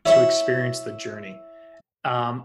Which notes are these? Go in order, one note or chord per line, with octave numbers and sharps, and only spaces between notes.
E4 C#5 E5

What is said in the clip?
to experience the journey. Um,